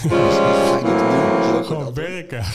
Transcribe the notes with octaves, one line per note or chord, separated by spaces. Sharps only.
F3 G3 G#3 C#4 F4
E3 F#3 A3 A#3 C4 E4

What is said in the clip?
dus, dus waarschijnlijk door te doen. Dat is heel Gewoon werken.